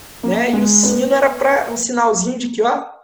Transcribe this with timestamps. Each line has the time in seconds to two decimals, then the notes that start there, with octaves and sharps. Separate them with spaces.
0.23 A#3
0.53 G#3
0.83 B3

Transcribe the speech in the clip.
né? E o sino era para um sinalzinho de que, ó,